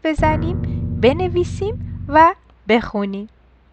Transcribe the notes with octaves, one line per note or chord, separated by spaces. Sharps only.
F#1 E2 A#2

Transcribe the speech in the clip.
بزنیم بنویسیم و بخونیم.